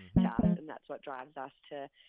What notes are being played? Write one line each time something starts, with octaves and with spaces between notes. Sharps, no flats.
F#3 A#3
A#3
F3 G#3